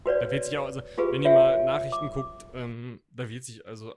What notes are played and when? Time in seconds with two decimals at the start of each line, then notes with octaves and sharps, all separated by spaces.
0.06 F#4 B4 C#5 D5
0.98 F4 G4 G#4 B4
1.25 F4 C#5 E5
1.92 D6